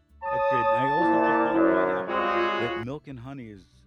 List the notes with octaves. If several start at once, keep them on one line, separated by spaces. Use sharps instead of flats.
C#5 A5 D#6
A#2 E4 C5 D5
F#2
G3 G#3 C4 F4 F#4 G#4 C#5